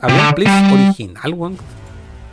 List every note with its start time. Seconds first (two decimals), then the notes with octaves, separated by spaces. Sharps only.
0.09 C3
0.18 D3
0.47 G3